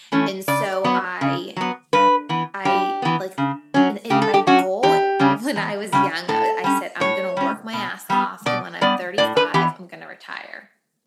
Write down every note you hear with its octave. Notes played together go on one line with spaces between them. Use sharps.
E3 A3 C#4
C#3 D5
F#3 B3
C#3
F#3 B3
G2 B4
E3 B3
G2 G4
E3 B3
C#3
F#3 C#4
C#3 G4
A4
G4
F#3 C#4 F#4
E2 G4
C#3 G3 C#4
E2
C#3 G3 C#4
A2 A4
G3 C#4
A2 C#5
G3 C#4
B2
G3 B3
B2 D5
G3 B3 D5
A2 D5
B4
E3 B3 G4